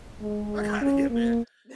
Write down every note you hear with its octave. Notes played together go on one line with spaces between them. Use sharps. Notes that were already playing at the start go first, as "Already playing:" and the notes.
G#3
C#4
A#3